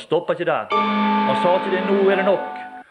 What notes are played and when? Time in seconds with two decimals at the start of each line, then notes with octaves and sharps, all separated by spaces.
0.72 C3 G#3 A4 D6
2.11 F#5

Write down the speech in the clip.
stopper ikke der. Han sa ikke det 'nå er det nok'.